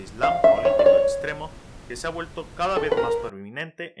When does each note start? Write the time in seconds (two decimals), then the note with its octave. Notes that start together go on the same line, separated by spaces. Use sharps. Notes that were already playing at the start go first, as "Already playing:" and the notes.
0.23 F5
0.44 E5
0.65 C#5
0.79 D5
0.86 C#5
2.76 A4
2.92 B4
2.97 A#4